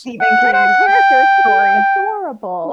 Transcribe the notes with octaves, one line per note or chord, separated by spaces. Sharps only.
F#5
F#5
G5